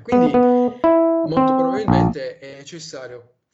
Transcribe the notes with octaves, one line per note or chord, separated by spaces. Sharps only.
B3
B3
E4
C4
A#1